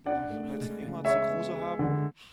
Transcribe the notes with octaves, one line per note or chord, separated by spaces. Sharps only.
D4 D5 F#5
A3
G#3
C#3
G#3 C#5 E5
B3
G#3
D3